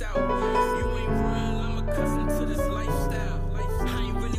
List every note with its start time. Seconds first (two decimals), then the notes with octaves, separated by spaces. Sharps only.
0.15 B2 G3 C#5
0.29 B4
0.42 A4
0.55 B4
1.07 C#3 F#3 A3
1.88 D5
1.97 D3 F#3 A3 C#5
2.27 D5
2.58 C#5
2.87 C#3 E3 G3 B4
3.58 B4
3.69 A4
3.79 B2 G3 G4
4.15 G4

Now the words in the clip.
out. You ain't real, I'm accustomed to this lifestyle. I ain't really